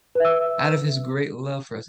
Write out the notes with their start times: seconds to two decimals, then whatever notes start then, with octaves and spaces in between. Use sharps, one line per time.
0.15 B4
0.20 E5
0.25 E6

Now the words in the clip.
out of his great love for us.